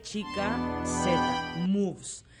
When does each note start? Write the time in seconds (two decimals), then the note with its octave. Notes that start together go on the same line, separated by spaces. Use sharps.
0.21 E2 B2 B3 D4 A5 C6
0.95 G5 B5